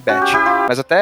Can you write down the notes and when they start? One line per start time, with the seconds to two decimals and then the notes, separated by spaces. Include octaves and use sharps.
0.09 C#4 F#4
0.22 G4
0.34 E4 G4
0.46 F4